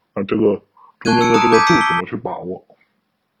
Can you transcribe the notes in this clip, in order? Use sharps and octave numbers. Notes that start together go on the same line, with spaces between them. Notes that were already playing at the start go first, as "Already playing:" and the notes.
G#5 A5 C#6 F#6 G#6 D#7
E6 C#7 D7
A5 A#5 D#6 F#6 D7
D6 G6 G#6 B6 D#7
E6 B6 C#7 D7
G7